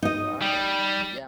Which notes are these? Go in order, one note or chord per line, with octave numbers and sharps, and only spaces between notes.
D#4 D#5
G3